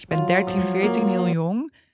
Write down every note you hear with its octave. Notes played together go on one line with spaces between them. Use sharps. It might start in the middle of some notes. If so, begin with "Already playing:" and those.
F#3 F4
F3
A#3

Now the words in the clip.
je bent 13, 14, heel jong.